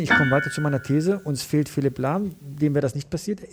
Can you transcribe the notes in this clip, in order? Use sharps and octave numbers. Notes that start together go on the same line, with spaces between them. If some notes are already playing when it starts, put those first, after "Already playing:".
F6 F#6 G#6 A6 C#7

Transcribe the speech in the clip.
Ich komme weiter zu meiner These. Uns fehlt Philipp Lahm, dem wäre das nicht passiert.